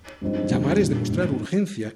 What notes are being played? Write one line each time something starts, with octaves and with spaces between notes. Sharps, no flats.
G2 F3 G#3 C4 D#4
F2 C3 D#3 G3 D4
A#2 G3 D4 F4
G#2 F3 A#3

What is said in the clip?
Llamar es demostrar urgencia.